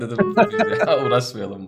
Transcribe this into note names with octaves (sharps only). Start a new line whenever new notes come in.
F#4
G#4
A4
A4
G#4
G#4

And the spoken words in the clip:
Dedim ya uğraşmayalım